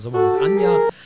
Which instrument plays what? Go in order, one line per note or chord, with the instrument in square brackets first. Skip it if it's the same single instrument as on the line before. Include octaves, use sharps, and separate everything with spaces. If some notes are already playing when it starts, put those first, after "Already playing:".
[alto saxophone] F#4 [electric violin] A4
[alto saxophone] G4
[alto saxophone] G#4 [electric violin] A#4